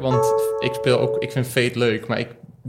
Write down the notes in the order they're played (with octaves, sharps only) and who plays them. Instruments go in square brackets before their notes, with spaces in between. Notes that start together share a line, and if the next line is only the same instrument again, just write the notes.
[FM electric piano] A4 C#5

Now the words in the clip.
Want ik speel ook... Ik vind Fate leuk, maar ik